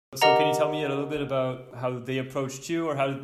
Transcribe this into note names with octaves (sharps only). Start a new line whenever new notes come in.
G4 A#4 D#5 F#5 A#5